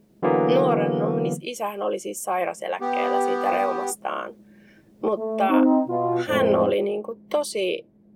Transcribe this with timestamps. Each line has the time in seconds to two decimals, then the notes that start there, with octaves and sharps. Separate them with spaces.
0.23 D3 E3 F#3 A#3 B3
2.81 B3 G4
5.17 A3
5.49 C4 D#4
5.89 B2 F4
6.29 F2 A2 G#3 C4 C5